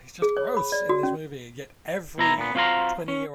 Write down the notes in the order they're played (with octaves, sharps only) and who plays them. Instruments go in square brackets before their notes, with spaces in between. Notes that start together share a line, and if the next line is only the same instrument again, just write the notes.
[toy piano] G#4
C#5
B5
D5
F#4
C#4
[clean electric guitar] B2 E4 A#5
A#2 B3
C4 F4 F#4 F5 A#5 C6
C#4